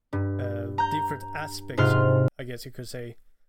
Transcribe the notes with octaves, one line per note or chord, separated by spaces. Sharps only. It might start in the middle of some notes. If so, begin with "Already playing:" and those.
G2
A#5 G6
G#2 C3 F4 C6 F6